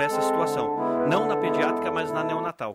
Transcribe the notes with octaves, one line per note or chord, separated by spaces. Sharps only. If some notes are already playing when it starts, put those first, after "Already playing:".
Already playing: A4
G#3 C4
D3
G#3 B3 E4
B4
D3 A4
G#3 B3 E4
E2
B2 A3 E4